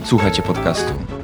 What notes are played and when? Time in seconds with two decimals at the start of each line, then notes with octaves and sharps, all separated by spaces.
0.18 A4 A#4 C#5
0.54 C#4 G4 E5
0.75 F#4 G#4 D#5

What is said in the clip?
Słuchacie podcastu